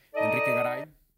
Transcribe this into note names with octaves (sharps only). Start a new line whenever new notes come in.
D#4 A4 D5 D#5